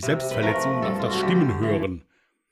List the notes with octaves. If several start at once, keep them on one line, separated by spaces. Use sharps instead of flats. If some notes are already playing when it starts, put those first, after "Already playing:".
C3
B4
F3 A3 A#4
G2 A4
F4
F#4
D3 G3 G4
E3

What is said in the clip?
Selbstverletzung und auf das Stimmenhören